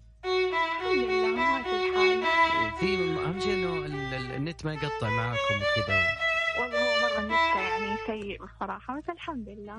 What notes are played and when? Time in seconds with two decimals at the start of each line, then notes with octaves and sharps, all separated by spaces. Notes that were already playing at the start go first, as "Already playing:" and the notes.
0.24 F#4
0.53 E4
0.80 F#4
1.09 F#4
1.37 E4
1.65 F#4
1.93 F#4
2.22 E4
2.78 F#4
3.35 F#4
3.91 G4
4.76 A4
5.05 B4
5.33 C#5
5.61 D5
5.89 E5
6.17 E5
6.73 D5
7.30 E4
7.58 A4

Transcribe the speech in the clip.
الحمد لله ماشي الحال. في أهم شيء إنه ال- ال- النت ما يقطع معاكم وكذا و... والله هو مرة النت يعني سيء بصراحة بس الحمد لله.